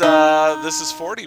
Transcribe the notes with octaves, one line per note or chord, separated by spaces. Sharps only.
D#4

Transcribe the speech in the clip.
uh, this is 40